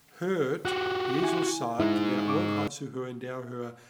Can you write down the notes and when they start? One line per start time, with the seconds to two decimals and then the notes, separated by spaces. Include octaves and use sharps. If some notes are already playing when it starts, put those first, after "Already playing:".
0.65 F#4 G4 F#6
1.22 E4 G#5
1.80 G#3 D#4 E4
2.28 C#6 D6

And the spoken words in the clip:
hört, Jesus sagt, wer Ohren hat zu hören, der höre.